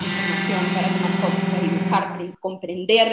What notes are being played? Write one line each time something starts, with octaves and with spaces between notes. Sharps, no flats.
F3 G3